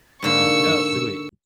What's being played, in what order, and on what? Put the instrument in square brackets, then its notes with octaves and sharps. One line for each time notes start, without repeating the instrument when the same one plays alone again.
[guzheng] G#2 D3 A#3 [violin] C#6 E6